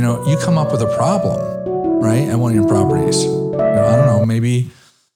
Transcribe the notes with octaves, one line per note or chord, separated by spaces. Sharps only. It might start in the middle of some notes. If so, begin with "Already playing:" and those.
Already playing: F#3
B4
B2
C#5
A3 C#5
D5
F#3
D5
A3 E5
D5
F#3
C#5
F#3
F#4
D3
E4
G#3 D4
D3
E3 E4
F#4
C#3
A4
F#3 A4
D3
D5
A3 E5
D5
B2
D5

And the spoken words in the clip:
know, you come up with a problem, right, at one of your properties. You know, I don't know, maybe